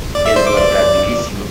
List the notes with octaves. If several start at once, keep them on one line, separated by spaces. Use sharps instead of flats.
D5
E5
C5
D6
D5